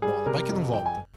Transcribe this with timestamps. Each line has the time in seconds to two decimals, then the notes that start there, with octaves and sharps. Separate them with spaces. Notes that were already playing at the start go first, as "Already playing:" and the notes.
0.02 G3 G#4
0.26 C3 A#4
0.49 F2
0.74 F2 G5
0.86 G#5